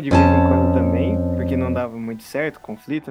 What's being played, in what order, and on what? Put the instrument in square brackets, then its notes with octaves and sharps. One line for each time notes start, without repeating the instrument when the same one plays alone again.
[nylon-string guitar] F2 C#4 A5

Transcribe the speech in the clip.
de vez em quando também, porque não dava muito certo o conflito,